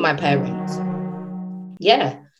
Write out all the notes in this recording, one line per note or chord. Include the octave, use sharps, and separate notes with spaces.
D#3 F#3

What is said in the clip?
my parents. Yeah,